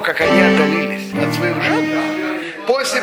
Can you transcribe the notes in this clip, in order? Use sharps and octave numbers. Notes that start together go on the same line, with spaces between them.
G3 C4 G4 A4 D5
A#2 D#3 D4
D#4